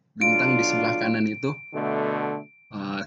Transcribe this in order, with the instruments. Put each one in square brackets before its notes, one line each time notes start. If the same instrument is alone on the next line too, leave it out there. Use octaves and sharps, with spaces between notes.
[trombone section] B1 D4 F4 [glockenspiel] D7
[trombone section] B2 D3 A3